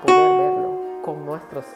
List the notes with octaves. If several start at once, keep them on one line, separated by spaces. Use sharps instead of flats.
F#4